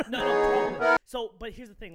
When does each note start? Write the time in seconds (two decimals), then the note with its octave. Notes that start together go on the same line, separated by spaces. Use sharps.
0.15 E3 B3 D#4 G#4 C#5
0.79 B3 E4 A#4